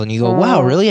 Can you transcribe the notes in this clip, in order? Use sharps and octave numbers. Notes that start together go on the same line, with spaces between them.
F#3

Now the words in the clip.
And you go, Wow, really?